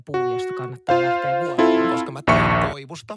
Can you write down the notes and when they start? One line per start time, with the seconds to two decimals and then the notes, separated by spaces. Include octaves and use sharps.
0.14 F#4
0.89 F4 C5 F5
1.58 C4 E4 F4 A4
2.27 A#1 D#2 E5 C#6 C#7